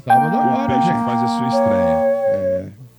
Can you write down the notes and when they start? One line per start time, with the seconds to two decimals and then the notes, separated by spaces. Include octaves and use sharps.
0.10 A#3 G5
1.52 C#5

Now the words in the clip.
Sábado o agora, Peixe gente. faz a sua estreia. É.